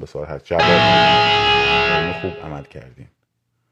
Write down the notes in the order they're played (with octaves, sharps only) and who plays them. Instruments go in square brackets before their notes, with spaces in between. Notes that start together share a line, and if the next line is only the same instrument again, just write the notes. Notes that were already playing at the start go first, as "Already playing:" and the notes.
[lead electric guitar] G#4 E5